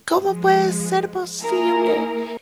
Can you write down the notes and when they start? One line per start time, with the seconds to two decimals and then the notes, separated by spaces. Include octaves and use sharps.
0.23 F3 G#3
1.41 A#3 E4 G#4 A#4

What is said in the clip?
¿cómo puede ser posible